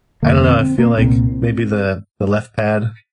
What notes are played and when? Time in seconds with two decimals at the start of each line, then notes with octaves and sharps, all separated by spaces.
0.22 F2 D3 A#3
0.41 C4
0.61 C4
0.79 A#3
0.98 C2 A#2 C4